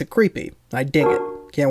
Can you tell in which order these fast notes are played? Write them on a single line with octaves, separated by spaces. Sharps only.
A#4 D4 F#4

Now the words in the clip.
it creepy. I dig it. Can't